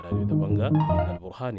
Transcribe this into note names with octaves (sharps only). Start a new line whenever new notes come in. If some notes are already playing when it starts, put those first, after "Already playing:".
Already playing: C#6
G#2
D#3
G#2
D#3 G#5
A#5
F2 D#5
F5